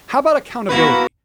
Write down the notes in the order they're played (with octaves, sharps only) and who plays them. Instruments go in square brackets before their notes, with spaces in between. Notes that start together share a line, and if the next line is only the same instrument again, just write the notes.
[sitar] A#3 E4 B4 [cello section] B3 F#4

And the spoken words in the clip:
How about accountability?